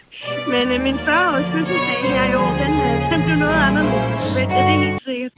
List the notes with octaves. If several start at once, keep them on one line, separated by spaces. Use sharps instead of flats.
B2 G3 B3 D5
D#2 D#3 G#3
A#2 F#3 A#3 D5
D2 D3 F3 A#3
B2 F#3 B3 C#5
C2 A#2 G3 B3 C5
D2 D3 F3 G#4
D#2 C#3 F3 G#4
A#1 A2 E3
B1 A#2 G3 C4 E4
A#2 F#3 A#3 C#4 E4 C5
G2 D#3 F#3
G2 D3 G3 F#4